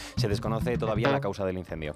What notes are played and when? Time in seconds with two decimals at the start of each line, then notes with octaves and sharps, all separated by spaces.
0.17 B2
0.32 A#2
0.46 C#3
0.61 E3
0.75 D#3
0.86 A#2
0.96 B2
1.05 C#3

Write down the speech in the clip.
Se desconoce todavía la causa del incendio.